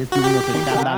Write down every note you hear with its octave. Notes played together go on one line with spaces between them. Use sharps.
F#4
G4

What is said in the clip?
Es que hubo unos ¿Quién escándalos.